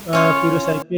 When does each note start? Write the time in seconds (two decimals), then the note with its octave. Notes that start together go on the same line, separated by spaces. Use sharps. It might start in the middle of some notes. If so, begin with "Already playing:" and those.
0.13 C#4 F4 C#5